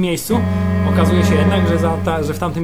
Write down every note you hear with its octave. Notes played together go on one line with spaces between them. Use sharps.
F#2 G#3